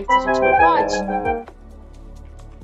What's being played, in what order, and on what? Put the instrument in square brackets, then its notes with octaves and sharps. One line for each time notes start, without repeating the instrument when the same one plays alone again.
[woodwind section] C4 B5
C3 G#5
E2 G5
G5
E2 G#5
G#2 A5
G3 G#5
G#2 G5
A#3 G5